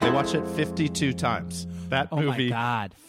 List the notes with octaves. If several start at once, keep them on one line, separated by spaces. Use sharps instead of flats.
F2 G#3 C4 E4 A4 F#5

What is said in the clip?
They watch it fifty-two times. That Oh movie, God.